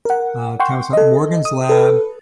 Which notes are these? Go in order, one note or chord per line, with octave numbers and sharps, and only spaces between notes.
A#4 F#5
F#5 G5 C6 C#6
A4 D#5
D#6
A4 B4